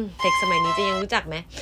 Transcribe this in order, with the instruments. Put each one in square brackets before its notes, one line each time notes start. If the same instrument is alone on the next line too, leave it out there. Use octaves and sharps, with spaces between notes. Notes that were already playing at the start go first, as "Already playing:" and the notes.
[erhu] C6
E5